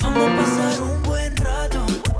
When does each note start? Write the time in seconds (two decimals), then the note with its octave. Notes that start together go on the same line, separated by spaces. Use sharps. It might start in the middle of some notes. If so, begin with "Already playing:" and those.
0.04 C#4
0.15 A#3
0.26 F3
0.37 B2